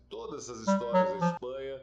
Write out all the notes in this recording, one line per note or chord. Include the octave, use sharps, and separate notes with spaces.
G3
F#3
F3